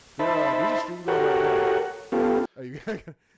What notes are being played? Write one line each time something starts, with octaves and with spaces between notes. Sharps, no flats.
D#4 C5 E5 A5 B5
F#4 G4 A4 A#4 C#5 F#5
B3 C#4 F4 G4 A4